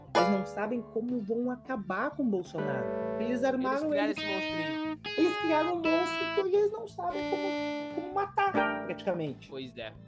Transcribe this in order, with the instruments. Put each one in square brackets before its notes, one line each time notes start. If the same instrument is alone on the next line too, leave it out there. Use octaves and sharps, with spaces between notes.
[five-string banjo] G#4 B4 D5 D#5 F5
[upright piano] G3 [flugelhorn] A3 [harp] B4 [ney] C#5
[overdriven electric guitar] D#4
G#4
E4
[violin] D4
[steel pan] A3 D4 G4 A#4 G5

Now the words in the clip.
eles não sabem como vão acabar com o Bolsonaro. Eles Eles armaram criaram ele, esse monstrinho. eles criaram um monstro que hoje eles não sabem como, como matar, praticamente. Pois é.